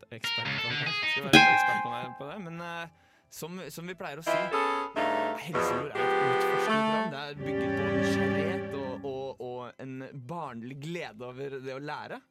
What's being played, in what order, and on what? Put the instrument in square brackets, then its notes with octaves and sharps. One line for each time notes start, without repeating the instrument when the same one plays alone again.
[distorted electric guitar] A#4
C#2
A4
D3
G#4
D#4
[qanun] C5 G5 G#5
[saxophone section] E3 C4 E4 F4 D#5 E5
B3 C#4 G#4 A4
G2 C#3 A3 D#4 E5 F5
E2 B2 F3
F3 G#3 B3 G4
A3
[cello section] E2 G#2 G3 C#4 G4 D5